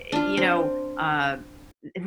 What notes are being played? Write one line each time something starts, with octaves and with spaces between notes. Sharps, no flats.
D4 F4
C4